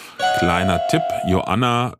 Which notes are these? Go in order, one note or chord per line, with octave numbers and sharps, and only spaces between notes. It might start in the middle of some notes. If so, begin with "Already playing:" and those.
C#5 D#5 F#5 F#6
E5 F5